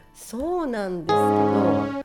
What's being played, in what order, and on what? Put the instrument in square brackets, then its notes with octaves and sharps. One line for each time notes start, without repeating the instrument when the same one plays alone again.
[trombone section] G#2 [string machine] C#4 [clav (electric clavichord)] G#4